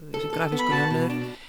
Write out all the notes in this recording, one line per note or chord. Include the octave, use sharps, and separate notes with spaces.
A4
A4
B3
B5
F#4 A5
B2
D4